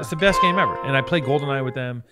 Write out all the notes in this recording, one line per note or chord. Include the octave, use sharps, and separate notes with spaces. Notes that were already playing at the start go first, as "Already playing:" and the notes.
Already playing: C4
C#5
F4 A#4 C5
C4
G#4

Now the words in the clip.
It's the best game ever. And I played GoldenEye with them.